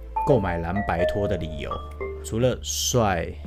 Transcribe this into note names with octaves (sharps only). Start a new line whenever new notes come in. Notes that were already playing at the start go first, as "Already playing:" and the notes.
A5
D5
F5
D#5
D6
G4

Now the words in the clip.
购买蓝白拖的理由。除了帅、